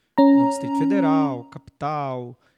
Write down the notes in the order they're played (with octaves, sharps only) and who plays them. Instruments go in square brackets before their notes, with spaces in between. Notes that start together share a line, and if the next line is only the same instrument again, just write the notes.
[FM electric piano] C#4 A#5